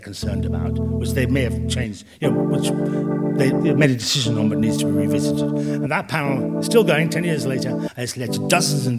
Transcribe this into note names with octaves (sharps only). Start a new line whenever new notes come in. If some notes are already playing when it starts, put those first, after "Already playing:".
E2 B2 A3
D3 F3 A3 D4 G4
D3 A3 D4
E3 A3 D4
D3 G3 B3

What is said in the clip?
concerned about, which they may have changed, you know, which they, made a decision on but needs to be revisited. And that panel is still going 10 years later, and it's led to dozens and